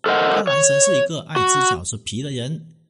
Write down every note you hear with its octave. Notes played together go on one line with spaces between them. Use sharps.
A4 A#4 C5 D#5 F#5
C#5
F#4